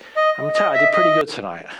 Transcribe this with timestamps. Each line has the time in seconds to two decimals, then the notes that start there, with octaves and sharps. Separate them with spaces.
0.16 D#5
0.55 D#5
0.74 E5
0.93 D#5